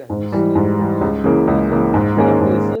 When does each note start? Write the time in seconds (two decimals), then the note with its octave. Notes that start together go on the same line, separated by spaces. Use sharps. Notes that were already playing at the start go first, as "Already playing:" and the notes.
0.10 G#2
0.32 E3 G3
0.55 G#2
0.79 E3 G3
1.01 C#2
1.24 C#3 E3 A#3
1.47 C#2
1.71 C#3 E3 A#3
1.94 G#2
2.17 D#3 A#3 C#4 G#4
2.40 G#2